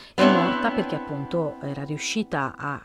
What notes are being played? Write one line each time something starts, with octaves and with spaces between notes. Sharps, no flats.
B3 C4 D4 E4 C#5